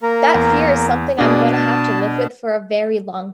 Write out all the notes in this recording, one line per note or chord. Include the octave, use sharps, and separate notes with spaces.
A#3 A#4 A#5
E2
B2 D4 G#4 D5 D#6
A5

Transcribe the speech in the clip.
that fear is something I'm going to have to live with for a very long